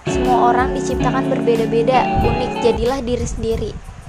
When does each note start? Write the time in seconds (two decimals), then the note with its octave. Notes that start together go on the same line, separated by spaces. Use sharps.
0.07 D#3 F#3 A3 C#4 F#4
1.00 D#3 F#3 A3 C#4
1.94 D#3 F#3 A3 C#4 G4
2.24 G#4
2.56 A4